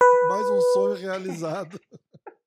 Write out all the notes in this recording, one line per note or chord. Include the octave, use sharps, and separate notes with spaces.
B4